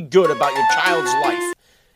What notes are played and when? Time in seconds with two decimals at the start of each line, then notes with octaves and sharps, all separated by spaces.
0.24 C#5
0.43 A#5
0.56 A5
0.69 F#5
0.86 F#4
1.06 A5
1.24 F4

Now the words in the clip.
good about your child's life.